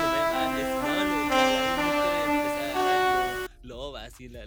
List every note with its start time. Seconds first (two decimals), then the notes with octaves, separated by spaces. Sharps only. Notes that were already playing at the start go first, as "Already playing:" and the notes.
Already playing: E4
0.31 C4
0.80 D4
1.29 C4
1.77 D4
2.26 D4
2.75 F#4